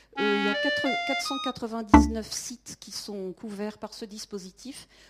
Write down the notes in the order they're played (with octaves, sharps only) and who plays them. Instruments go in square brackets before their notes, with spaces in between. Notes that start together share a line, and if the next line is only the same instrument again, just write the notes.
[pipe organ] C#4
D5
F5
D#6
[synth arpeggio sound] C#2 A3 A#3 D4 B6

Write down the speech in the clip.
euh, y a 499 sites qui sont couverts par ce dispositif.